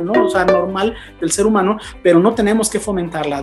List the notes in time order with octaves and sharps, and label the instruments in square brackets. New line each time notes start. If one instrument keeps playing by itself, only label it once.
[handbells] E4 F#4 D#5
[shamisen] D5